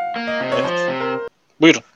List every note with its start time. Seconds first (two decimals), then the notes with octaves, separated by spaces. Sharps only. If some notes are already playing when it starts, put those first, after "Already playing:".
Already playing: F5 F#5
0.16 A#3
0.27 D#5
0.41 C3
0.52 C#5
0.64 F3 C5
0.88 C3
1.00 A#4